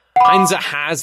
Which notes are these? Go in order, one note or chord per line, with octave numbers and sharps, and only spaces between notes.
F#5 B5 D6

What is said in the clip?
Heinze has